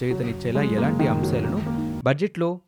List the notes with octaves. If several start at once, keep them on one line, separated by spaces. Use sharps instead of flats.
C#3 F#3
F#2
F#3
G#3
F#3
F#2 A#3
C#3
D#3
F#2
F#3
F#2
G#3 A#3
D#3
A#3
D#4